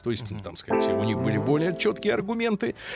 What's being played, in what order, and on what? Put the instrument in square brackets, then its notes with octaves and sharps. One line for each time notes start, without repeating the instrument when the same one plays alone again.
[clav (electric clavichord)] A3 C4 E4 G4 A4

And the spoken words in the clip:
То есть, там сказать, у них были более четкие аргументы.